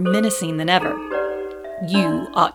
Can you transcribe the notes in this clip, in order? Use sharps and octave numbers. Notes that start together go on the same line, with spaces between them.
A4 C5 C#6 D#6
D#4 G#4 A4 A#5
G4 B4 C#5 D5 F#5
E5
D4 E4 A#4 D5 C6